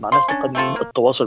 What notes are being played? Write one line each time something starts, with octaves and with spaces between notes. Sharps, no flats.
C5 F5 C6
C#4 D4
A3 C4 F4 A4
A#3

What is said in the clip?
مع ناس تقنيين التواصل